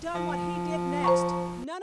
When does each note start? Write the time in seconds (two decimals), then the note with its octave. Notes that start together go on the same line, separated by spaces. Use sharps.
0.15 F3
1.04 C5 A#5 C#6